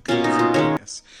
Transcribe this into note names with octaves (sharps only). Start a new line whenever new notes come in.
B2 A#3 C#4 F4
D#4
F4
D#3 G#3 C#4 C#5